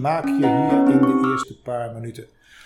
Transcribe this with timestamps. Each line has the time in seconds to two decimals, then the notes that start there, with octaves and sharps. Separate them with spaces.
0.24 C#4
0.42 E4 B4 D#5 F#5 A#5
0.69 B3 C#4 B4 C#5
0.87 C4 D#4 G4
1.03 C#6
1.24 C#6 D6 E6 F6